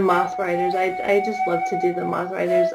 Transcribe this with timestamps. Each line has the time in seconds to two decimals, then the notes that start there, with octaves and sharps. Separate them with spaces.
0.09 G5
0.21 G5
0.24 F#5
0.46 G5
0.71 F#5
2.47 E5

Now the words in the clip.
moth riders. I I just love to do the moth riders.